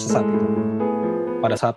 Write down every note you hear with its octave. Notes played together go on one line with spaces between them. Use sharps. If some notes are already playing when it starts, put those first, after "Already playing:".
Already playing: A2
G#3 A4
A2
A2
B3 G#4
F3
B3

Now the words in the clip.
sesat gitu pada saat